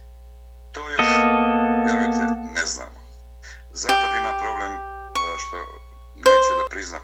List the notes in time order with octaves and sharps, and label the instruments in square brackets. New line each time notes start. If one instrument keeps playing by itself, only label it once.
[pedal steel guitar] A#3 B3 A4 D#5
[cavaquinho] G4
C#6
C5